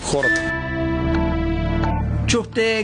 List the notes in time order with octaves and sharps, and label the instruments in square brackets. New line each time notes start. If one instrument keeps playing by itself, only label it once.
[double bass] C2 [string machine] E4 [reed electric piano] A6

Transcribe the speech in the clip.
хората. Чухте